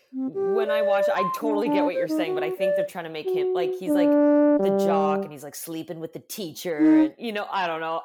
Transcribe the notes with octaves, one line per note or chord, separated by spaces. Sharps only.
C4
G4
D5
C6
D4
D4
C5
D#4
F#4
D5
F#4
D4
G3
D#4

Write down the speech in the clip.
when I watch. I totally get what you're saying, but I think they're trying to make him like he's like the jock and he's like sleeping with the teacher, and you know, I don't know.